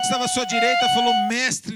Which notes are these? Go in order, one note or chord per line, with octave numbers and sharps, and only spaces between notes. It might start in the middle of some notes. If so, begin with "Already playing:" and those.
Already playing: F#5
F5
F#5